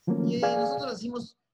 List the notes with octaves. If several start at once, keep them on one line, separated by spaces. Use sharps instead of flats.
D#3 F3 F#3 A3 A#3 C#4
G#4 D5 F5 G#5